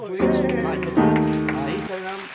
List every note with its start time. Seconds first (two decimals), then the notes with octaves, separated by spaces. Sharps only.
0.19 D#2 D#3 F#3 C4
0.97 D#2 D#3 A3 D#4